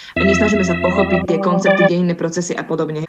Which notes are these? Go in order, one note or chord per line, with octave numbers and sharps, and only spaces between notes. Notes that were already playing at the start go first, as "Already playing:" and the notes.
F2 E5
F2
G3
G3
G3 D5